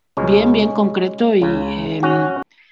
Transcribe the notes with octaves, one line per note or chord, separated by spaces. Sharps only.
C#2 B2 G#3 C#4
C#2 C#3
C#4 F#4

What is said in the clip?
bien, bien concreto y em,